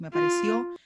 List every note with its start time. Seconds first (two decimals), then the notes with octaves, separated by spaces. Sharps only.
0.14 F4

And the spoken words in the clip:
Me pareció